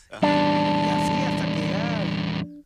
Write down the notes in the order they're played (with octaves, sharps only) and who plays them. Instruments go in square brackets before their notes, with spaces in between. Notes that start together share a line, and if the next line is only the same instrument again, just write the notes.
[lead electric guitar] E2 G3 [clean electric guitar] D4